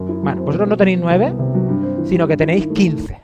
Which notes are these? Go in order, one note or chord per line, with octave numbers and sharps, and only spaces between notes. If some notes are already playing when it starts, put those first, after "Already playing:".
Already playing: F#2
E4
F#3
C4
B2
F#4
F#3
C4
C2
B3
C3
F#3
G2
C4
E3
G3
G2
E4
D#3
A3